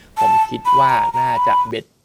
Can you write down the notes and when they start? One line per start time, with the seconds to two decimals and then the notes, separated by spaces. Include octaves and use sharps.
0.17 A5
0.66 B5
0.89 A#5
1.13 A#5
1.36 B5